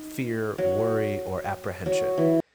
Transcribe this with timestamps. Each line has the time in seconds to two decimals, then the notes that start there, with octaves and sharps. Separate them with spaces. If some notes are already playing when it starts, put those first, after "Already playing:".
Already playing: D#4
0.58 F#3
1.86 F#3
2.18 E3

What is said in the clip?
fear, worry, or apprehension.